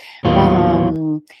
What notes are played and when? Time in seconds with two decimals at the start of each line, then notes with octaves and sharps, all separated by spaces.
0.25 D#2 A2 D#3 F#3 B3 F4